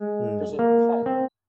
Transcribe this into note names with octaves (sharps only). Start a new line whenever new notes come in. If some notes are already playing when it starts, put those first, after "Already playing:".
Already playing: G#3
A#3
C4